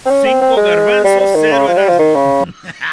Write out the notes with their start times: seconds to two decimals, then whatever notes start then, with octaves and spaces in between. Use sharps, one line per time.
0.06 C4
0.10 C#4
0.26 C4
0.41 C4
0.57 G#3
1.04 G3
1.20 G3
1.35 D#3
1.51 C#3
1.68 F3
1.77 G3
1.88 F3
1.99 D#3
2.15 C#3